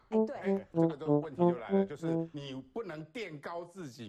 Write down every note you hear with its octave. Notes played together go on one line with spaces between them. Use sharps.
A3
G3
E3
D3
F3
G3
E3